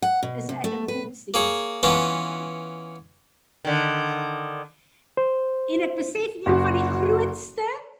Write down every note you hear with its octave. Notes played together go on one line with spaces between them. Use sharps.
F#5
B2
C3
A3
B4
A#3 G#4 C#5
E3 B3 C#4 F4
D3 D#3
C5
F#1 F#4